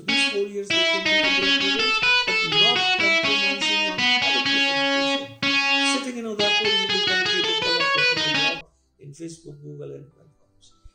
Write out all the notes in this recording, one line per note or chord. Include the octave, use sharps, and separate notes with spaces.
C#4
E4
D#4
C#4
C#4
C#4
A4
B4
A4
G#4
F#4
E4
C#4
D#4
B3
C#4
C#4
C#4
G#4
A4
G#4
F#4
G#4
A4
B4
C#5
B4
D#4
C#4